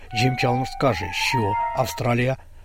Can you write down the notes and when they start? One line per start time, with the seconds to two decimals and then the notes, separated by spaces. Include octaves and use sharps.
0.09 F#5
0.38 G5
0.84 G#5
1.00 A5
1.08 G#5
1.17 A5
1.25 B5
1.30 A#5
1.51 F5
1.61 E5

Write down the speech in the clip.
Джим Чалмерс каже, що Австралія